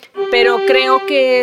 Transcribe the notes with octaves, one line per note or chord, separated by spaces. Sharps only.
G4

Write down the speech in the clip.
Pero creo que